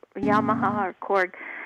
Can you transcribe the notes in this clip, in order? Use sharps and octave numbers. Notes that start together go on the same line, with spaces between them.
D#2 G#2 C3 A#3 C#4